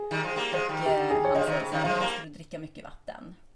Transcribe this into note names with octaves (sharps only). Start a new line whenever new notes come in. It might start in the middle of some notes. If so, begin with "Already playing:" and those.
Already playing: G#4
D#3 G3
F3 G#3
G3 A#3
F3 G#3
D#3 G3
G4
G#4
C#5
C#3 F3 D#5
C3 D#3
C#3
D#3 G3
F3 G#3 F5
G#3
G3 A#3